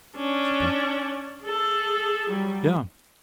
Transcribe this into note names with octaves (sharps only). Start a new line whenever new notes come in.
C#4 D4
G#4 A4
F#3 G3